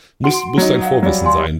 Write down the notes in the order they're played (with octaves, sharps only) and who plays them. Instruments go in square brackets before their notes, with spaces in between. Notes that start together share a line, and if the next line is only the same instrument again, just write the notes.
[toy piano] F#4 F#5 [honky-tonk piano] C6 D7
[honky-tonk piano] F#3 D#4
[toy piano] F5 F#5
[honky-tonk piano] F#3 G3
[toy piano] F5 G#5 C6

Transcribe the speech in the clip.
muss, muss dein Vorwissen sein.